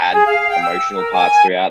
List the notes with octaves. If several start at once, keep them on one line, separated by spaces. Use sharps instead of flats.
G#4
F5
G5
E6
A#4
G#5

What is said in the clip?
add emotional parts throughout.